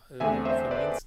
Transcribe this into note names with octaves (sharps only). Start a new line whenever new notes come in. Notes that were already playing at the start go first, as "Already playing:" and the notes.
E2 D3 A3 C4 E5 G#5
C5 E5
B4 D5